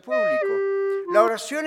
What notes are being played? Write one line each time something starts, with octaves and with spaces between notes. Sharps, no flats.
D#5
G4
F4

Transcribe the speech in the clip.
público. La oración